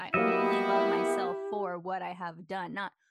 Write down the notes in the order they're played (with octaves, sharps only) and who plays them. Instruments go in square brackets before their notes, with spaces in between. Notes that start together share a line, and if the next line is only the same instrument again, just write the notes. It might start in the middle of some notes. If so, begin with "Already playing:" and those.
[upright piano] F#3 A#3 [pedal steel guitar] B3 D#5 E5 [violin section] E4 [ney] G4